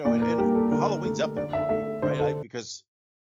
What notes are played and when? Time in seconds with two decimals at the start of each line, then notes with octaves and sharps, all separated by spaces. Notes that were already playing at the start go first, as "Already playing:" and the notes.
0.05 A#2 D5
0.22 A#4
0.38 G3 A#3 G4
0.55 A4
0.71 D3 A#4
1.04 A3
1.37 D3 D5
1.53 E5
1.69 A3 E5
2.02 D3 C5
2.19 A4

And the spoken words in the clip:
know, and, and Halloween's up there for me, right? I, because